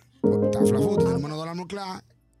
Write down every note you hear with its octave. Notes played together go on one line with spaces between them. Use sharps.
G#2 A#4
G#3 C5
G#2 A#4
G#3
F2 A#4